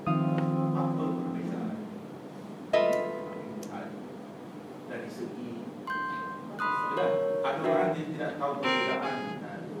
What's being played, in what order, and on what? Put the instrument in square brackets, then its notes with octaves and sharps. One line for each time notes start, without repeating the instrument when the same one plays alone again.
[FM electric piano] D#3 D#6 [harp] F3 F5 [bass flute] C4
[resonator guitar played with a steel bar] F4 A4 B4 D#5 E5
[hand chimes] C6 G6
B5 C6 D#6 F#6
A#4 C#5
D4 F#4 A#4 B4 E5 G5
[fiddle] C4 A#4
G#4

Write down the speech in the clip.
Apa perbezaan? Dari segi Yalah, ada orang dia tidak tahu perbezaan.